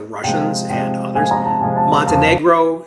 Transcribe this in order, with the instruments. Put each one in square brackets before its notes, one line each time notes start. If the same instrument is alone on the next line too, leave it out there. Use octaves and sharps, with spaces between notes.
[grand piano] C3 F3 G#3 [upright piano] G5
[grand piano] C3 F3 G#3 [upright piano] G5
[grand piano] C3 F3 G#3 [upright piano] G#5
[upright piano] A#5
A5
[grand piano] C3 F3 G#3 [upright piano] G#5
[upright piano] A5
A#5
[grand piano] E2 C#3 F3 [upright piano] A5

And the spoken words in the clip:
Russians and others, Montenegro,